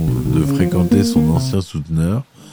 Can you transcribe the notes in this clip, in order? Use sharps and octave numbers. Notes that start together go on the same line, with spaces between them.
B1
B1
C#3
F3
F3
A#3
A#3
C3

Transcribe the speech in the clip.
de, fréquenter son ancien souteneur,